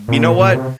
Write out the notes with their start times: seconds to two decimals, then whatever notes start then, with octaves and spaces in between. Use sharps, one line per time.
0.08 A#2
0.39 A#2
0.54 C3